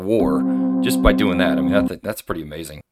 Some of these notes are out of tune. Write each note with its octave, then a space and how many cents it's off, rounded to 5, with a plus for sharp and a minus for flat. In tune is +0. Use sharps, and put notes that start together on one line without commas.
F#3 +45 C4 -5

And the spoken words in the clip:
war just by doing that. I mean, that, that's pretty amazing.